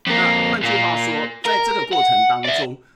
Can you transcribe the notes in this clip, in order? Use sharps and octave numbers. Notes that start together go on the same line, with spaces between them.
F2 A#3
A#2 A#3
A#4
F#5
D5 E5